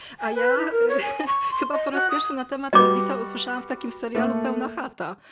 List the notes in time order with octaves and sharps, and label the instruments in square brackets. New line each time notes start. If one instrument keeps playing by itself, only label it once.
[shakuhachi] G#5
B4
E4
A#4
C#5
G#5
C#6
C6
D#5
F#4
D#6
[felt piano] G3 F#4 B4 [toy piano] D#5 D6
[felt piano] A3 A#3 A4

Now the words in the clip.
a ja y, chyba po raz pierwszy na temat Elvisa usłyszałam w takim serialu Pełna Chata,